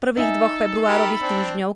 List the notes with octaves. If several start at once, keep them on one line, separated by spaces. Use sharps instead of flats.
D#4 A4 E5 G#5
G4 A#4 B5
C4 D4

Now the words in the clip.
prvých dvoch februárových týždňov,